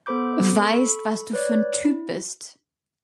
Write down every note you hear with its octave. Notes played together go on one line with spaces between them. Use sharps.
B3 A4 C5 B5 D6 G6
A4 B5 C#6
B4 C#5 D5
E4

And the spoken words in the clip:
weißt, was du für ein Typ bist.